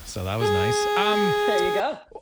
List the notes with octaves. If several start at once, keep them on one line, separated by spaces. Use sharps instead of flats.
G#4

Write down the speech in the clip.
So that was nice. Um, there you go.